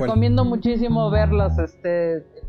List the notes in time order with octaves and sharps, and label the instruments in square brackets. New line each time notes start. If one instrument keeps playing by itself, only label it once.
[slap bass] G#2
F#3
A#3
D#3
D#2
D#2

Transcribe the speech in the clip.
recomiendo muchísimo ver los, este,